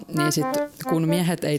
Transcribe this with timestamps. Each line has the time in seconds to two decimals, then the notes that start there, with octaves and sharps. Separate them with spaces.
0.17 F4
0.40 C4
0.52 D4
0.86 C4
1.08 D4